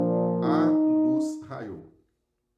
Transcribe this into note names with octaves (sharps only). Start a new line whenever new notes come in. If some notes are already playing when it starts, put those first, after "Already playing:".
Already playing: A#2 F3 D4
D#4